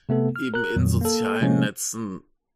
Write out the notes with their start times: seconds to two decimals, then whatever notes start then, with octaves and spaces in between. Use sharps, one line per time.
0.09 C3 A3 B3 A4
0.36 F6
0.54 A#4 F#6
0.76 F2 A#2 D#3 F#3
1.01 A#3 A4
1.41 C3 F3 G#3 A#3 C#4